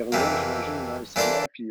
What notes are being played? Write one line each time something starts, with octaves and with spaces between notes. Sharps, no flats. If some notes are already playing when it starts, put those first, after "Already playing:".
F2 C3 E3 A#3
E3 A#3 D4 A4 C5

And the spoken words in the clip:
relire, j'imagine, moi et Sana, puis.